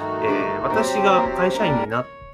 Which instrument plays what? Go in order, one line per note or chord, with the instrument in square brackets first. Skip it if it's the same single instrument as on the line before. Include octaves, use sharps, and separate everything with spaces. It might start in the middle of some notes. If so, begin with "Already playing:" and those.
Already playing: [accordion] D#3 A3 D#4 F#4
[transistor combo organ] D4
[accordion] C3 F#3 C4 G4 C5 [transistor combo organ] A#3
[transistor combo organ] A#3
[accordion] A#2 G3 D4 G4 D5 [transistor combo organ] A#3